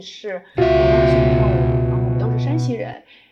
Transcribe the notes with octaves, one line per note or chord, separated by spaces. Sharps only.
C#2 B2 F4 F#4 E5